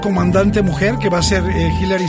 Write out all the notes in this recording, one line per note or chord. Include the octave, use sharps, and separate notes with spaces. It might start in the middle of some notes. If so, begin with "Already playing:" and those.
F#1 G#2 B2
C#3
A#1 E2 G#3 A3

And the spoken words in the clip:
comandante mujer que va a ser eh, Hilary